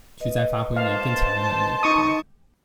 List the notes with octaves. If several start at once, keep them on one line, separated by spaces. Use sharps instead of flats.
B4 D#5
C5 F5 A5
D#4 C#6 D#6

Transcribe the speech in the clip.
去再发挥你更强的能力。对，